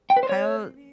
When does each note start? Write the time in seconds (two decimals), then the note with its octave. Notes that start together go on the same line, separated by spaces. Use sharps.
0.10 G5
0.16 B4
0.23 C5
0.29 C#5